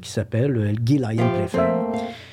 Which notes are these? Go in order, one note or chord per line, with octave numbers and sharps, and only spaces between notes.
F3 F4 G4 C5 E5 F5
F3 A3 A#3 C4 A4 E5
F5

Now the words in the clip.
qui s'appelle euh, Guy Lyon Playfair.